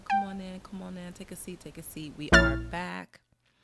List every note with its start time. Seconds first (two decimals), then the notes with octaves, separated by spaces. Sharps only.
0.10 G5
2.32 A#1 A#2 E4 C#5 F6 A6